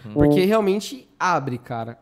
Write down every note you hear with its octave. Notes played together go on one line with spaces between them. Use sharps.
D3